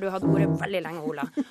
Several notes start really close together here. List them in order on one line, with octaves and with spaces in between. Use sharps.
F#2 E3 D#3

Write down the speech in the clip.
du hatt ordet veldig lenge, Ola,